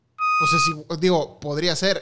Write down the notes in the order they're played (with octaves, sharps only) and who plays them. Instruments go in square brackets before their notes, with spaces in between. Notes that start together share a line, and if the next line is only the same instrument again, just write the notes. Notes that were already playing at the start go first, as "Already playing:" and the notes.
[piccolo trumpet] D#6